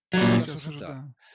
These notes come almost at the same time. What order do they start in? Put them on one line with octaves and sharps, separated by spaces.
F#3 G3 A#2